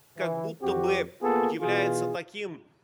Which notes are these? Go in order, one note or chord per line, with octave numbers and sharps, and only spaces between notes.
E3
F2 C4 F#4 G4
A#3 B3 F4 G#4 A4
B2 E3 F4 G#4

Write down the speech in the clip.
как будто бы является таким